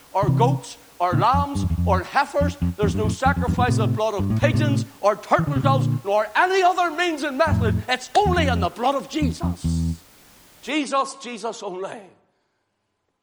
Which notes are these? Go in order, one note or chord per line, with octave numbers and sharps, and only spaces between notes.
D3
C3 E3
A#2 D3
F2
G2
F2
E2
F2
F2
F2
E2 G2
G2
F2 A2
F2
F2
E2 G2
F2 A2
A2 C3
G2
A2
A#2
A2 C3
E3
D3
C3
A#2 D3
G2
F2 A2
E2
F2
E2
F2
E2